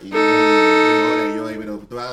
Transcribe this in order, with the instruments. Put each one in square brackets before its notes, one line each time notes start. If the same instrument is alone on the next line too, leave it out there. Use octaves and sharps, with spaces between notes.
[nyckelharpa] D#4 A4